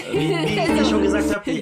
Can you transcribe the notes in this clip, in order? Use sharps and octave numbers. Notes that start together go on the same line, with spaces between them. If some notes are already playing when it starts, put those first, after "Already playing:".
D#3
D2 D3 D#4 A5